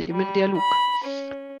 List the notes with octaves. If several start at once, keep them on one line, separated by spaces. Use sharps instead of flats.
G3
B5
C#4